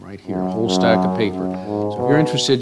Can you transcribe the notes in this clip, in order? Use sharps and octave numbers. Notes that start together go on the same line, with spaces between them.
F#2
F#2
F#2
G#2
B2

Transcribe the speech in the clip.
right here, a whole stack of paper. So if you're interested,